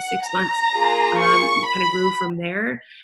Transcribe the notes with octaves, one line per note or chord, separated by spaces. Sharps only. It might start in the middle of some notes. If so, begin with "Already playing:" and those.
Already playing: F#5
A#5
A#3 F4 G#4
C#6
B5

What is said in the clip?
six months. Um, kind of grew from there,